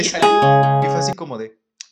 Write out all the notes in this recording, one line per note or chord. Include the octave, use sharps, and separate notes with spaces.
G#3 G#4
C#3
C#3
C#3